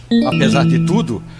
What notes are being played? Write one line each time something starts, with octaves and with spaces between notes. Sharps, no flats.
A#3
D4
E3
A3
E3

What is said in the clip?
apesar de tudo,